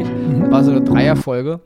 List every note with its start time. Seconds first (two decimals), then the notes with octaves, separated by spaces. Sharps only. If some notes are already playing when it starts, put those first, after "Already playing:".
Already playing: A1 B2 B3
0.16 B2
0.41 B2 C#4
0.65 B2
0.90 C#2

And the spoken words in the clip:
ich, mhm. das war so eine Dreierfolge.